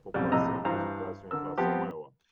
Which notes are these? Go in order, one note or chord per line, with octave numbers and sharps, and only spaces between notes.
B1 F2 C#3 G3
A#1 A2 C3 D#5 A#5 E6
G2 E3 C5 F5 A#5
D3 A#4 E6
F3 B3 C4 G4